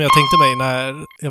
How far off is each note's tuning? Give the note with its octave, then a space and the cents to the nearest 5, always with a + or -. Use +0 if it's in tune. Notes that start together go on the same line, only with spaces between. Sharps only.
C6 +35